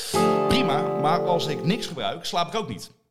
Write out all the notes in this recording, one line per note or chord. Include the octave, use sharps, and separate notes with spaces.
D3 F3 A3 G4 G#5 D#6